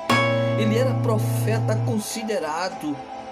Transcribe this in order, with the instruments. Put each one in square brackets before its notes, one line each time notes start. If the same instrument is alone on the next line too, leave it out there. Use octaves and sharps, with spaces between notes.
[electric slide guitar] A#2 C4 E4 [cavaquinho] C#5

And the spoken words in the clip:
Ele era profeta considerado,